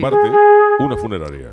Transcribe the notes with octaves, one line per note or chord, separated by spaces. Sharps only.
G#4
G#4